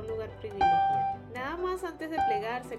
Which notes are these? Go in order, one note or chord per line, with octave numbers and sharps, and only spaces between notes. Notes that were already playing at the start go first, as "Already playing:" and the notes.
G5
G5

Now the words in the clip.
un lugar privilegiado. Nada más antes de plegarse